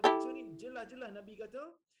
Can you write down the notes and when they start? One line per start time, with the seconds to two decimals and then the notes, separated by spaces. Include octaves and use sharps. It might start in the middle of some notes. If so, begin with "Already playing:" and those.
0.04 E4 G4 A4